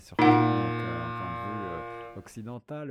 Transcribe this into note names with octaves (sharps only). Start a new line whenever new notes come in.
A#2 D#4 F#5